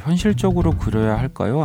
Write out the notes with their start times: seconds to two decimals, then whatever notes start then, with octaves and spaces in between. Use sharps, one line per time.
0.19 C#3
0.30 B2
0.40 B2
0.50 G#2
0.61 G2
0.71 E2
0.82 G2
0.92 E2
1.02 G2
1.16 E3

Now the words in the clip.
현실적으로 그려야 할까요?